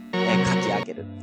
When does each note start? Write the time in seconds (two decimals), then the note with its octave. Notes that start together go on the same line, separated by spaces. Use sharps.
0.13 F#3 A#4 C#5
0.33 C3